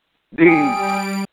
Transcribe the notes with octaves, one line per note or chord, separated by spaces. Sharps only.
G3 G5 G#5 D#6 D7